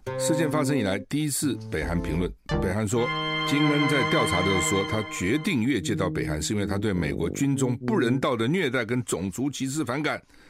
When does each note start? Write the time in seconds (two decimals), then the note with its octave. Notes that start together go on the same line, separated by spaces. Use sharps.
0.07 C3
1.42 A2
1.81 G1 E3 C4 A4
2.49 D#1 C#2 D#3 D5 A5
2.96 D#3 C6
5.81 D#3
6.53 G#2
6.93 G1
7.52 C#3
7.82 B2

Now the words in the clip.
事件发生以来第一次北韩评论。北韩说，金恩在调查的时候说，他决定越界到北韩，是因为他对美国军中不人道的虐待跟种族歧视反感。